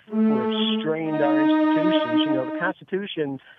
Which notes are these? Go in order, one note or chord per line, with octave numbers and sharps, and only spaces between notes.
A3
D#4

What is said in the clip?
who have strained our institutions. You know, the Constitution